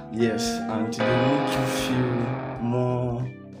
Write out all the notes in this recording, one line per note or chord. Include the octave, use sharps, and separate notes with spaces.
A#3
C3 D#4 F4 G#4 B4 C5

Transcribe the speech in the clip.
yes and they will make you feel more